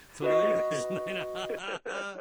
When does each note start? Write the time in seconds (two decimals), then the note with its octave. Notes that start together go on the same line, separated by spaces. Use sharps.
0.22 F#4 B4 D#5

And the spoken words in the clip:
それはいいかもしれないな。